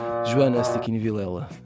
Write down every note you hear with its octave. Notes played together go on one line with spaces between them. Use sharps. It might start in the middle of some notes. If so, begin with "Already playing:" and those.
Already playing: A#2
B2
A#2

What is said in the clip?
Joana Stickini Vilela,